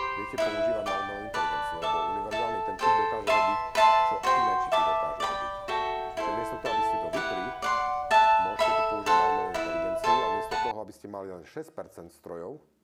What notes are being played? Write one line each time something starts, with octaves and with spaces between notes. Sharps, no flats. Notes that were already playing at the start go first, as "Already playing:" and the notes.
Already playing: G4 C5 G5 B5
E4 B4 E5
D5 G5 D6
B4 D5 A5
A4 E5 A5 D6
A4 E5 A5
A4 C5 G5
B4 E5 A5 C6
B4 E5 A5 C6
F#4 C5 G5 C6
B4 E5 A5 D6
D5 G5 B5
F#4 A4 E5 G5
E4 A4 C5
E4 A4 E5 A5
E4 G4 B4 F#5
D5 F#5 C6
B4 E5 A5
A4 E5 B5
A4 C5 F#5
E4 B4 E5
A4 C5 E5 A5
B4 F#5 A5